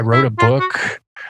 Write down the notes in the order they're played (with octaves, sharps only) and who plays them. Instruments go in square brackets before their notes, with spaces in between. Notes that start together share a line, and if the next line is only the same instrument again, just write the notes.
[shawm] E4
F4
F#4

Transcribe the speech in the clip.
wrote a book.